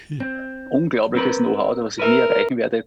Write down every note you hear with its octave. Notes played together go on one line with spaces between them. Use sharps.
C4
C4 A#4 B4
A#4 B4 E5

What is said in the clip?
Ja unglaubliches Know-how, was ich nie erreichen werde.